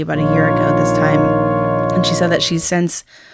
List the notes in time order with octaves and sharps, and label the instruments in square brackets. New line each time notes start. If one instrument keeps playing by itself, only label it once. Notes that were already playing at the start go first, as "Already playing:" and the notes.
[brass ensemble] A#1 D#3 D#4 F4 C#5